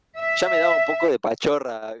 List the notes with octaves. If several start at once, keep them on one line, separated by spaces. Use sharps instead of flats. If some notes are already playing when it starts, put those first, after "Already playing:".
E5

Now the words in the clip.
ya me daba un poco de pachorra.